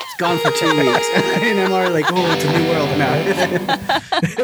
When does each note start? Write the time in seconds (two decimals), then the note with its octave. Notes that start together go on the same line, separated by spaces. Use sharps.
0.23 G#4 A#4
2.17 G3 B3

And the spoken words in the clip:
It's gone for two weeks, and I'm already like, oh, it's a new world now.